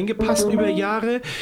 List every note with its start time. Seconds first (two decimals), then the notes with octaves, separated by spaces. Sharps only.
0.19 A3
0.29 D5
0.38 G#3
0.48 A#3
0.57 D#4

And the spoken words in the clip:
reingepasst über Jahre.